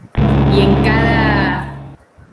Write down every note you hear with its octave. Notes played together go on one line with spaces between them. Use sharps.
C#2 A2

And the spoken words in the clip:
y en cada